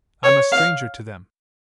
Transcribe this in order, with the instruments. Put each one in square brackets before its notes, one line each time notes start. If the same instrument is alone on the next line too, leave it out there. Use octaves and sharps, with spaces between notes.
[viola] C#5
F5